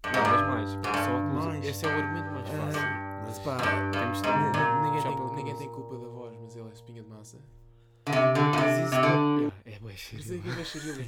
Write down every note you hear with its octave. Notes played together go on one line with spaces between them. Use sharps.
G2
G#2
G2
G#2
G2
G2
G2
F2
G2
G2
G#2
A#2
D3
C3
D3
A#2
C3
C3
D3